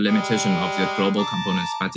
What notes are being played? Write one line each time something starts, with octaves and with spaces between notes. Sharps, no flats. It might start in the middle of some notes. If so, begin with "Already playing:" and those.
G3 G#3
A5 A#5 D6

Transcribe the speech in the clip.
limitation of the global components. But